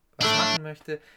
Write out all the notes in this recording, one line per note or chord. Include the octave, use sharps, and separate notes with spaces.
A2 A3 D4 E4